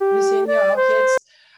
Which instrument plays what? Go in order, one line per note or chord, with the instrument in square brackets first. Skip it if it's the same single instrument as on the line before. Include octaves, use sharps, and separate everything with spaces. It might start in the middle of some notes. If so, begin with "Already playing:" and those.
Already playing: [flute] G4
D5
C5